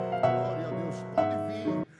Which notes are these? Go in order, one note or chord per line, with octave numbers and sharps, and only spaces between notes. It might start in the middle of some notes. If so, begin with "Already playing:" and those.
Already playing: B2 F#3 A#4 C5 E5 F#5
F5
B2 E5 F#5
F#3
G#2 E5 F#5
D#3 F#3